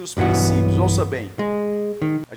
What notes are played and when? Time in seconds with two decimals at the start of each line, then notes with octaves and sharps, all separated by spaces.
0.17 B1 G2 E3 B3 F#4
1.39 G#3
2.02 D#3